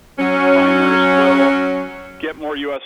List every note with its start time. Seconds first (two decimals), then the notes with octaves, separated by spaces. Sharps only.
0.19 F#3 C#4